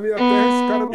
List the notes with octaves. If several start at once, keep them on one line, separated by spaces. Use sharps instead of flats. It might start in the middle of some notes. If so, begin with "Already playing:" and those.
B3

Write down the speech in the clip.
minha terra esse cara não